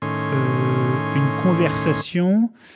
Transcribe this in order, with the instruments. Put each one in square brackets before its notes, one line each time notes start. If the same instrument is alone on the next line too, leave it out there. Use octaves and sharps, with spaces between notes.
[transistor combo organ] A2 D#3 C#4 G#5 C6